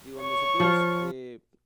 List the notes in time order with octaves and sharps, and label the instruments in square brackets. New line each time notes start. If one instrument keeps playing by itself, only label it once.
[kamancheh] C#5 C#6
[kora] F3 F4 F5